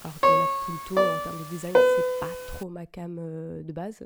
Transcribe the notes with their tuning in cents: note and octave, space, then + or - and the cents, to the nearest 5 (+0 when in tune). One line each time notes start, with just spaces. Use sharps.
C#5 -20
D5 -20
B4 +35